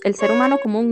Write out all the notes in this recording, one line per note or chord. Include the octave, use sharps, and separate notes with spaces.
C#5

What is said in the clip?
el ser humano común